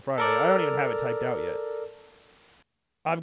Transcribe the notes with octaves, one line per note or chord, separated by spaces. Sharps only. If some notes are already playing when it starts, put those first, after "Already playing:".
A4 A#4 D5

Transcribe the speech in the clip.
Friday. I don't even have it typed out yet. I've